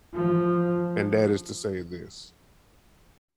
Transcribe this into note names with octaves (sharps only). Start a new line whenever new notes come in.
F3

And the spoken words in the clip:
and that is to say this: